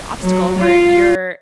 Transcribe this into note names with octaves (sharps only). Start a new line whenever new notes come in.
F#3
F4